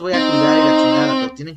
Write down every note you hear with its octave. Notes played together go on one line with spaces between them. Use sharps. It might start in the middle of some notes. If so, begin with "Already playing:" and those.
C4 D#4